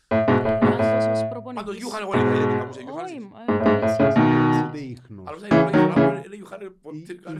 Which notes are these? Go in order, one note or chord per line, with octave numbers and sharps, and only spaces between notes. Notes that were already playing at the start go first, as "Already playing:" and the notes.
A2
G#2 B2
A2
G#2 B2
A2
G#2 B2
G#2
A2
G#2
A2
A2 C#3
B2 D#3
C#3 E3
D#3 F#3
C#3 E3